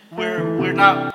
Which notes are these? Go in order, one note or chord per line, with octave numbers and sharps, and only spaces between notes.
A3
E3
C3
D4